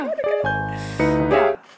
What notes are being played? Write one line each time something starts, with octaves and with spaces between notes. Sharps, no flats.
G#4 D5
G#1 G#5 G6
D2 D#4 E4 B4 C#7
G4 G#4 C#5 E5 F5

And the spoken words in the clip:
hatten. Ja,